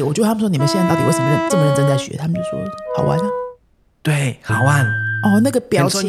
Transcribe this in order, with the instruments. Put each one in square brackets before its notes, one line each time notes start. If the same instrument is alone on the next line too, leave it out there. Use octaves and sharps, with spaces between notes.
[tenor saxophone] E4
C#4
[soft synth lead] D#5
[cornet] B4
[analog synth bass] A2 [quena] G6